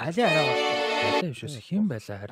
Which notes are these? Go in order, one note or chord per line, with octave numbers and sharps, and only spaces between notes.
A#3 D4 F#4 A4 D#5
D5
D#5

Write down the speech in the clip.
Али арай орохгүй хаа. Халаа биш үс хин байлаа харин.